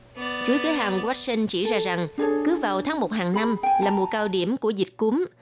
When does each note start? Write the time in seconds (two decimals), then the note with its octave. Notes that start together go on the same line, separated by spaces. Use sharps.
0.16 B3 D5
1.65 A4
2.18 D4 G#4 A4 C#5
3.34 G#4 B5
3.63 G5 G#5
3.82 A5 A#5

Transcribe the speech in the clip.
Chuỗi cửa hàng Watson chỉ ra rằng cứ vào tháng 1 hàng năm là mùa cao điểm của dịch cúm,